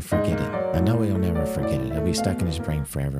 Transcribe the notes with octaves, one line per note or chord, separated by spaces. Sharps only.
G#2 D#5
A#3
F#3 D5
A2
A2
A3
F#3 D5
A2
D5
A2
E5
A3
B2 F5
E2
A#3